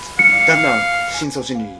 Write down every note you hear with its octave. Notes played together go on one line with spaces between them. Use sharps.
F5 C#7